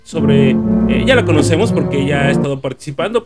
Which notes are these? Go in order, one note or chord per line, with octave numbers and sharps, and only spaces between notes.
F#2 C#3 F3 A3
A#1 A#2 F#3 A3
A1 G#2 F3
E2 B2 F#3
D#2 D3 F3 A#3